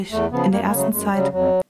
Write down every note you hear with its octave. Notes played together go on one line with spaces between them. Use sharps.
E2 A3
C#3 F3 B3
F#2 A#3
A#3
C#3 F#3
A3
F#2 G#3
C#3 F#3 G3
F2 F#3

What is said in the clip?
ich in der ersten Zeit